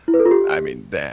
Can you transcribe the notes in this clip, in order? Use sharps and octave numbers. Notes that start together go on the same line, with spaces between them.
E4
B4
A4
F4
G4